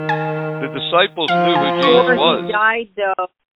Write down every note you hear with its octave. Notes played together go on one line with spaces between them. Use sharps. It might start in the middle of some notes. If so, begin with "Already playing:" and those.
Already playing: D#3
G#5
F3 F5
G#5
C#6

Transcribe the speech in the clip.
the, the disciples knew who Jesus was. Before he died, though,